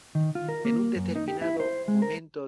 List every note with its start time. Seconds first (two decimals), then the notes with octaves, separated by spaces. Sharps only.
0.15 D#3
0.35 F4
0.49 A#4
0.65 A#3
0.96 F#2
1.15 D#4
1.28 G4
1.42 E4
1.60 C5
1.88 G#3
2.02 A#4